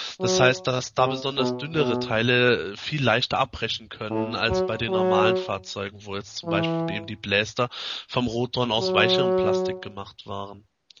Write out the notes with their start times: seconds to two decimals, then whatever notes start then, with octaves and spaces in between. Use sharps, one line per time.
0.20 F#3
0.98 C3
1.37 B2
1.76 B2
4.10 A2
4.49 F#3
4.89 F#3
6.44 E3
8.79 F#3